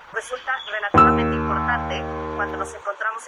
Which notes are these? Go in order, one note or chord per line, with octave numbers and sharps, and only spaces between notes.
D#2 E6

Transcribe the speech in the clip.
Resulta relativamente importante cuando nos encontramos